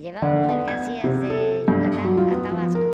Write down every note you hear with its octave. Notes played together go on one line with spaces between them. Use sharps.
D3
B3
G#6
C3
A4
G2
F#3
F4
B3
F3
A#4